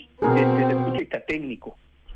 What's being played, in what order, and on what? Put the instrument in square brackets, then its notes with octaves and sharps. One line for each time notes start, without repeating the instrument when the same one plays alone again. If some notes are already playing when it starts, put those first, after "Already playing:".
[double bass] B2 [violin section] C4 [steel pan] G#4 A#4